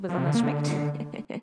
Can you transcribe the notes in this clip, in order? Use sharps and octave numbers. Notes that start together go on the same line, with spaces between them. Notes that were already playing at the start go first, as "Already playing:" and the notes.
F3
C3
D3
A#3
D3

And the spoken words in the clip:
besonders schmeckt.